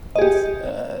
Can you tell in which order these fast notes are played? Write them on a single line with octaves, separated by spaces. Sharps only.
D#5 G#4 G4